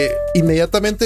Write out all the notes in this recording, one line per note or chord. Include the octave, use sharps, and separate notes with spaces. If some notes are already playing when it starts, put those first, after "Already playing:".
Already playing: D5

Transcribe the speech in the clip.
inmediatamente